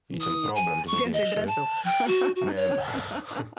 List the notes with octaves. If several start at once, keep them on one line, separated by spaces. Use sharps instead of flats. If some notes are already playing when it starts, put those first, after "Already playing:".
D#6
G#5
C#6
D#5
A5
G5
F#4
F#4
C#5